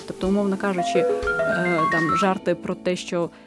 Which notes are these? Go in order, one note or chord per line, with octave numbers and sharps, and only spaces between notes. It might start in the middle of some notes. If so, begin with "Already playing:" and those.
F5
B4
G#4
F6
E5
G6
C7
C#6
A#6
E6